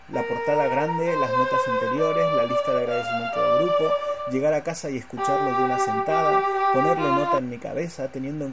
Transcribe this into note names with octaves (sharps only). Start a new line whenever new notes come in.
A#4
C5
D5
F5
D5
G4
G4
G4
F4